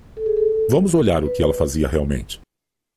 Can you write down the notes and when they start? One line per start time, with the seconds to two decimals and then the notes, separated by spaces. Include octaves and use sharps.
0.17 A4
0.26 G#4
0.37 A4
1.26 B4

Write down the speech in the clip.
Vamos olhar o que ela fazia realmente.